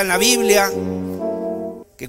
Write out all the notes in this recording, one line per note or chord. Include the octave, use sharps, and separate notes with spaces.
G4 A#4
F#2
F#3 A3 A#3 E4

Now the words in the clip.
en la Biblia, que